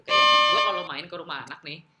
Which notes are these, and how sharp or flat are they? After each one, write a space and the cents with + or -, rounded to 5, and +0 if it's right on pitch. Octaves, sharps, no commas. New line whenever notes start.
D5 +30 C6 +45